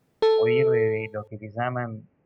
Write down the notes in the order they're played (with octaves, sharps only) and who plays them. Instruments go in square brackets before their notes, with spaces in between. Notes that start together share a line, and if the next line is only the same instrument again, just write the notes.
[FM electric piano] A4